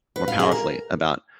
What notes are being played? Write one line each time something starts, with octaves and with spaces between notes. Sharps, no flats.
B4
F5
G#4
A#4